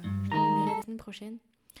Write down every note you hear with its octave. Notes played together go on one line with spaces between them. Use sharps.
G2
D#3 G#3 A#5
A4